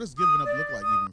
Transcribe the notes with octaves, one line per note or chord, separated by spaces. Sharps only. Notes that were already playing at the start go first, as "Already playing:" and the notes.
D#6
D5
D#6